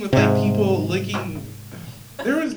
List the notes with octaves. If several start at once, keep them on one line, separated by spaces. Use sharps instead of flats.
G#2 C3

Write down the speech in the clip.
with like people licking. There was